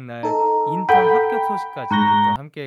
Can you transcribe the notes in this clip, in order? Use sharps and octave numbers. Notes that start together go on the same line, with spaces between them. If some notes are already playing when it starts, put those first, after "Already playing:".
D#4 A4 A#5
A4 F#5 G5 B5
G#2 A#5 C#6 F#6 A#6 G7